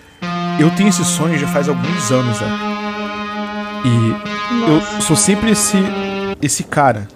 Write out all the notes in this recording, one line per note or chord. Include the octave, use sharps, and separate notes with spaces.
F3
G#3
G#3
G3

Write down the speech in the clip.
Eu tenho esse sonho já faz alguns anos, Zaka. E Nossa. eu sou sempre esse esse cara.